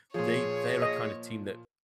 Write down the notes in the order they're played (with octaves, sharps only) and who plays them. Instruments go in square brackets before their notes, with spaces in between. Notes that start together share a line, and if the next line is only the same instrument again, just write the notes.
[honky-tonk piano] A#2 F3 [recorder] G#4 [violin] C#5
[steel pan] D#5